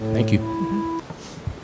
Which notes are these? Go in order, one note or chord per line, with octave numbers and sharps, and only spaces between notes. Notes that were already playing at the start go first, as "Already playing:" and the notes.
Already playing: A2
E4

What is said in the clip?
Thank you.